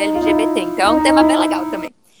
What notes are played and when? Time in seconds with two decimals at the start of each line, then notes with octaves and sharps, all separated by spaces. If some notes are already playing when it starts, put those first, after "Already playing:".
Already playing: D#4
0.15 F4
0.22 D#4
0.26 E4
0.85 D#4
0.97 D#4
1.09 D#4
1.20 E4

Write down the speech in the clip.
LGBT, então é um tema bem legal também.